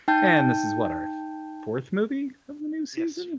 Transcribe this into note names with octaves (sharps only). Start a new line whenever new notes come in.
D#4 G5 A5 G6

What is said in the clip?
And this is what our fourth movie of the new Yes, season.